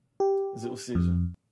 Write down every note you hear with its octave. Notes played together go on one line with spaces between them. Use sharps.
G4
F2